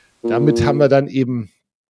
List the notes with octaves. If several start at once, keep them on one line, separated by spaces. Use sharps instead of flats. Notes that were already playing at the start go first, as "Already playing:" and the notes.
A#2